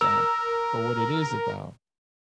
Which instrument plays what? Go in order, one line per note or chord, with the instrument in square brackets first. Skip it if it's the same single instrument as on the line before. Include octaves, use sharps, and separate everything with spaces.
[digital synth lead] A#4 [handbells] E6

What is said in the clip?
Um, but what it is about